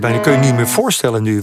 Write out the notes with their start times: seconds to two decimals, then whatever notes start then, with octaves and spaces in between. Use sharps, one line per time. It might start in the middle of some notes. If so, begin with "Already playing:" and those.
Already playing: A2
0.09 G#3
0.29 B2 E5